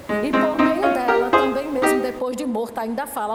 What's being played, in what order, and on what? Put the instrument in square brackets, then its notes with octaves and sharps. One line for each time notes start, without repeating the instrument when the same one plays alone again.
[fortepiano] G#3
G#3 C4
C4 D#4
C#4 F4
G4 A#4
G#4 C5
D#4 G4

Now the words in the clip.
E por meio dela, também mesmo depois de morto, ainda fala.